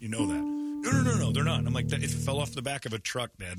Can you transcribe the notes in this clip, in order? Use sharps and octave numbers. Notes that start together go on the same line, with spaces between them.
D4
D#1